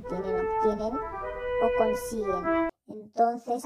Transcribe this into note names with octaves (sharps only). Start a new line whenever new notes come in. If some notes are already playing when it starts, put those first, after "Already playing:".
B4
A4
G4
A4
A4
E4
G4
B4 D#5
B4
G4
E4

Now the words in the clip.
tienen, obtienen o consiguen. Entonces,